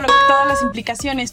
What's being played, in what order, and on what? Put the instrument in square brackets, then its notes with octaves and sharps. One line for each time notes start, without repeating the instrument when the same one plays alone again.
[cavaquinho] C#5